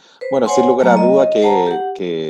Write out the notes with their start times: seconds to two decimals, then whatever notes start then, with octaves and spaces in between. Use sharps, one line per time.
0.21 B4 C5
0.46 C5 C#5 F#5 G#5 C6
0.82 F#3 A3 A#5
0.97 D#5
1.42 C5 F#5 A5 A#5
1.67 G4 F#5